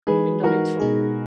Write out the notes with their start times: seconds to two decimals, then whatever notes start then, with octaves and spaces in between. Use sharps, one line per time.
0.07 E3 G#3 D#4 G#4 B4
0.44 E3 G#3 D#4 F#4 A#4
0.80 B2 G#3 D#4 G#4